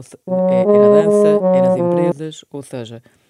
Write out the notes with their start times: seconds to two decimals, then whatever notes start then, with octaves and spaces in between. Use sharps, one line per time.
0.28 F#3
0.65 G#3
1.02 G#3
1.41 F#3
1.77 F3